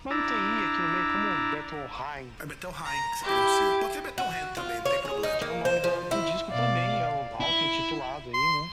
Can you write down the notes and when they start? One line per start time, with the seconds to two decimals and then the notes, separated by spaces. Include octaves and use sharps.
0.10 D4 E4 A#5
2.85 A#5
3.23 E4 G4
4.18 F#4
4.57 F4
4.85 C#5
5.05 G#4
5.23 D#4
5.42 A#3
5.65 C5
5.84 F3
6.11 E4
6.51 B2 D5 F5
7.40 E4
8.34 C6